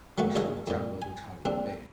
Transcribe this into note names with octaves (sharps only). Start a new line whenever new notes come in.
F#3 A3 A#3 F#4
A#1 C#3 C#5 D#5 A5 D#6
F2 A#2
G#5
A#1 C4 D4